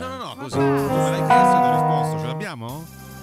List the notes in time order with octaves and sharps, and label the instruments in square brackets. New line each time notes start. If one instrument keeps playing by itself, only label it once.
[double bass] C#3
D#3 C4
[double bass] F#3 B3 [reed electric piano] F5 F#5 B5
[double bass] D#3